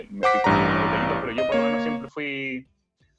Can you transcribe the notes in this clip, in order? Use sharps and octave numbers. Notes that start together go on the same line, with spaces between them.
C5 F#5 D6 B6
A1 G2 A#5
D#5
A#3 C#5